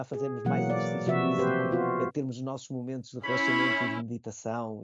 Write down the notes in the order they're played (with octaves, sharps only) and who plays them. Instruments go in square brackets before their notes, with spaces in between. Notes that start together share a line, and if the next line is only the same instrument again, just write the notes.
[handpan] G#4
B2 E3 F#3 A#3 F#5
D5
C3 F3 F#4 B4 E5
C4 G4 B4 C5
B3 F4 F#4
[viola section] C#4 E4 [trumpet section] C5 C#5 B5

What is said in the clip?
a fazermos mais exercício físico, a termos os nossos momentos de relaxamento e de meditação